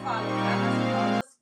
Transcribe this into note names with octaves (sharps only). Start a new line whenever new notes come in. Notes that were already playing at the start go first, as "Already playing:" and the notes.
Already playing: A#2 G3 C4 D#4 C#6
F5
A#2 G#3 C4 F5